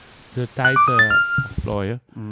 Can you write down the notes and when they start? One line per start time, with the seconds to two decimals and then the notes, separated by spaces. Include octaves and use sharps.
0.65 F#6
0.76 D6
0.88 D#6
0.99 A6
1.10 F6